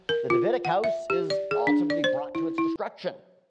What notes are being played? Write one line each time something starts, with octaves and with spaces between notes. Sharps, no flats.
A#4
F4
F#5
E5
G4
D5
G#4
D4
D5
C5
E4
E4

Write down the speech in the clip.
the Davidic house is ultimately brought to its destruction,